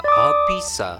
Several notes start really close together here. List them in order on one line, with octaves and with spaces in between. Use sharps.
D5 D6 D#6